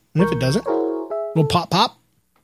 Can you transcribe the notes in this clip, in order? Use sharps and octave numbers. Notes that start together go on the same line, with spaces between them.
B1 E3 A#4 C#6 G6
E4 F#4 G#4 A#4 C5 C#5
G#4 E5
A4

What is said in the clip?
And if it doesn't, little pop pop.